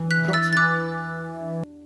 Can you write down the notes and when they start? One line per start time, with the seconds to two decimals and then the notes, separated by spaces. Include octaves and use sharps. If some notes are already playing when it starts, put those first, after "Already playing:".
Already playing: E3
0.11 F#6 B6
0.33 E6 A6
0.53 A6
0.57 D6 F#6